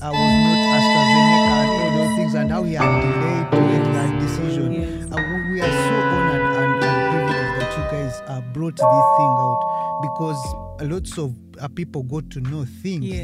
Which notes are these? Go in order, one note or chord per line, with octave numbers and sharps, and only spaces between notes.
A3 D#5 A5 B5
G1 C3 D5 D6 C#7 E7
A#2 D3 D4 G4
E3
A#6
C#3 C4 A4 B4
G4 A5
C5 E5 A5
D#5
C#5 D#5 A5 C#6